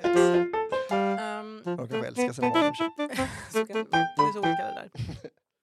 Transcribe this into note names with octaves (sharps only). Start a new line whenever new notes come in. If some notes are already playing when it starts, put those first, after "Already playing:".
F4
F3 G4
F4
A4
C5
G3 F5
F3
A3
B3
B3 A5
E4
D4
E4
D4
C4
A3
A3
E3 G5
D3 B5
E3 G5